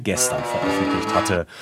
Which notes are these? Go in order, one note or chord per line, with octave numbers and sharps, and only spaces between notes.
B2
B2
A#2
F#2
G#2
G#2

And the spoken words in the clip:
gestern veröffentlicht hatte.